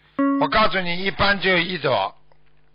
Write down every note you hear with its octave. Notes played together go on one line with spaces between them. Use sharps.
C#4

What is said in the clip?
我告诉你，一般只有一朵